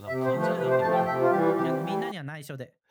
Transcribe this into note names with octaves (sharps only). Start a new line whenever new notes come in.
C3 E5
C5
F3 A3
B4
C3 B4
C5
F3 A3 A5
G5
C3 E5
F4
E3 G3 G4
C3 G4
E3 G3